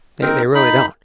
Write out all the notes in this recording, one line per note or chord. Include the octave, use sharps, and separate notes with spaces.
C4 D#4 A#4
D#4 B5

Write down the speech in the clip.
They, they really don't.